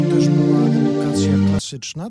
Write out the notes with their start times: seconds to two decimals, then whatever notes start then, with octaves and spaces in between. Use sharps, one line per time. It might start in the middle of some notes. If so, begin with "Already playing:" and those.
Already playing: D3 F3 D4 F4
0.44 D3 A#3 D4 G4
1.10 G2 G3 D4 A#4